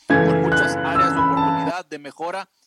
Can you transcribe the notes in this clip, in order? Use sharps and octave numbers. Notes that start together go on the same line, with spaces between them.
F#2 C#3 E3 A3 G#6
F#6
E6
B5
A5